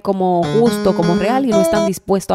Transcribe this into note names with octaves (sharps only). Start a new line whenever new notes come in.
D3
G#3
G#3
E4
E4